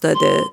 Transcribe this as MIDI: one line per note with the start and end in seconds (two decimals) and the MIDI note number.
0.15 0.46 84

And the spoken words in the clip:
داده